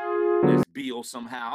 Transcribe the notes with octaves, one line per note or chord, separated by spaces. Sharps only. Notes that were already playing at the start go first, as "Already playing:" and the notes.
Already playing: F4 G#4
D3 F#3 B3